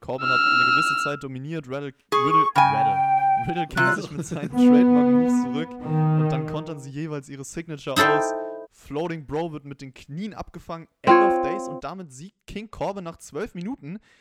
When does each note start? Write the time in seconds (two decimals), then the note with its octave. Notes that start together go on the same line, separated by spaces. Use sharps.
0.23 E6 F6
2.12 G#4 C#6
2.56 C#3 G5 G#5
3.77 C3 F4 F#6
4.53 B3
5.82 D#3
7.96 D#4 E4 A4 C5 G5
11.07 C4 F4 C#5